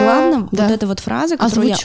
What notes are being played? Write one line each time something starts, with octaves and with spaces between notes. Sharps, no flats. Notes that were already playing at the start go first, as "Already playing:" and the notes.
Already playing: C4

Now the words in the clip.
Главное, да. вот эта вот фраза, которую Озвучивать.